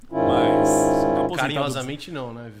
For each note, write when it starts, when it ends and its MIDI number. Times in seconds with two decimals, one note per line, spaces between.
0.12 1.25 44
0.12 1.25 51
0.12 1.25 61
0.12 1.25 64
0.12 1.25 65